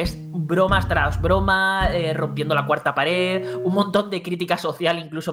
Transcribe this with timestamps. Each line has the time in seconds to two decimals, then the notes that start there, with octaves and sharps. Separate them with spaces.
0.05 D#3
0.69 A1 F2
1.81 C#3 G#3
3.05 B2